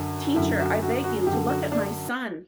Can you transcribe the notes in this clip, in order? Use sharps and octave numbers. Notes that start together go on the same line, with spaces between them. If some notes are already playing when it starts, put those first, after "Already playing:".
Already playing: F#2 D3
F#2 D3 E4
F#4
F#4
F#4
F#2 D3 G4
F#4
D4